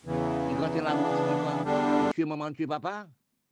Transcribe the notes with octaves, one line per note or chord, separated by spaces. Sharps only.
E2 C#3 E3
C#3 E3 B3 D4
E2 D3 G3 D4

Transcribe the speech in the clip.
ils rentrent dans la boutique, ils, prennent, ils tuent maman, ils tuent papa,